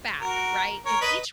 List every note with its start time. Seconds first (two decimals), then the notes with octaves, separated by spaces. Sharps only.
0.21 F#4 A#4
0.86 A#4 C#5
1.01 B4 D#5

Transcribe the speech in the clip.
back, right, if each